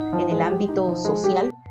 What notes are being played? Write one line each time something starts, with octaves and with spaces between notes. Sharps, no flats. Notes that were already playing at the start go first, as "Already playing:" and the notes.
Already playing: D#4
F3
G#3
G4
D#4
F3
G#3
G4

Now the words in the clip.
en el ámbito social